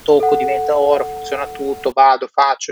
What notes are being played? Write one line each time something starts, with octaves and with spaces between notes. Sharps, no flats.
A4 F#5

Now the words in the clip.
Tocco, diventa oro, funziona tutto, vado, faccio.